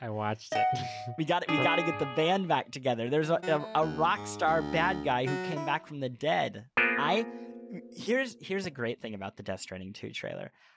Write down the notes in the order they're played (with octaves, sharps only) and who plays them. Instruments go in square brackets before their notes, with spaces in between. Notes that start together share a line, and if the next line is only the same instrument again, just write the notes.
[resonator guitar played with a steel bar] D#5 F#5
[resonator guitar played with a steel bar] D4 [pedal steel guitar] G#4
[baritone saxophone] F3
F#3
A3
D#2
G#2
D2
F#3
E4
[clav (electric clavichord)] A#3 B3 F4 G#4 A#4 C5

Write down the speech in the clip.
I, I, watched it. we got it. We got to get the band back together. There's a, a, a rock star bad guy who came back from the dead. I here's here's a great thing about the Death Stranding 2 trailer.